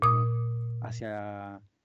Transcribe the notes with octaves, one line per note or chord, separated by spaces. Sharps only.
A#2 D#6